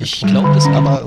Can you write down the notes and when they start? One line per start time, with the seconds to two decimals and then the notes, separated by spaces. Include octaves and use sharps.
0.24 G3
0.44 D3
0.65 C#4